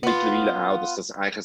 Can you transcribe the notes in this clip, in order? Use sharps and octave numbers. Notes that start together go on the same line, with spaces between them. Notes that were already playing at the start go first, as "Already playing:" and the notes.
B3 F4